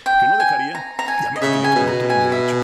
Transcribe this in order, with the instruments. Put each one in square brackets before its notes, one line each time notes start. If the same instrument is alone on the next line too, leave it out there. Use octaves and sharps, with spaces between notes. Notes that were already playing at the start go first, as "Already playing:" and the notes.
[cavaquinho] G5
G#5
A#5
A#5
G#5
D#5
[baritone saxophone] C#3 [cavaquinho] E5
[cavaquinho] G#5
[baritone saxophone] B2
[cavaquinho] A#5
G#5
E5